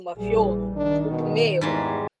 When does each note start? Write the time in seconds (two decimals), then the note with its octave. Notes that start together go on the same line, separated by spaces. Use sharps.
0.17 A#1 E3 G3 G#4
0.76 D#3 D4
1.09 B2
1.61 E2 G#2 G3 G#3